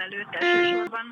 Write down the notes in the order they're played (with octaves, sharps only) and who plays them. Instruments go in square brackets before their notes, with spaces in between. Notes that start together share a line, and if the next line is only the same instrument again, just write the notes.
[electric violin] F4